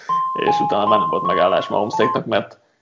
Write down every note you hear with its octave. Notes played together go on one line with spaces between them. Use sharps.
C6
G#5
C6
C#6
A5
C6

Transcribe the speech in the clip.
és utána már nem volt megállás Mahomesnak, mert